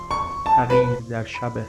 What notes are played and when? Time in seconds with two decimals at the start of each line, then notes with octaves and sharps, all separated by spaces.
0.11 C#6
0.46 A5
0.70 B4